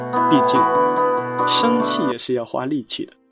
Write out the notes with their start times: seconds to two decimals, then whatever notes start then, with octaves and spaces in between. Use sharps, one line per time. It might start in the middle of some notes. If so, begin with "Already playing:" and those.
Already playing: B2 A3 F#4
0.13 B3 E4
0.34 A2
0.54 E3 B3 F#4
0.75 D3
0.96 B3 E4
1.17 B2
1.38 B3 D4 F#4
1.59 D3
1.80 A3 D4